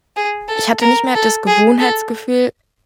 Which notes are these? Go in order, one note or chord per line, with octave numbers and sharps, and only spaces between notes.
G#4
A4
A#4
A4
G#4
A4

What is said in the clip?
ich hatte nicht mehr das Gewohnheitsgefühl,